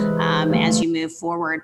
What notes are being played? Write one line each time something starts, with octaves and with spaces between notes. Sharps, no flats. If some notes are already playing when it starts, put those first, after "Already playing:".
Already playing: C3 E3 G#3 B4
G2 D3 F3 A3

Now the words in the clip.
um, as you move forward.